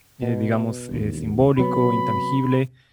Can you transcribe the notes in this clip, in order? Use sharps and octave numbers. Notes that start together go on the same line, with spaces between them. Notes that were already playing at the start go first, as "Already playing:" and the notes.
B2
E1 D#2
C3 F#3 B3 B5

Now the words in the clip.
eh, digamos, eh, simbólico, intangible,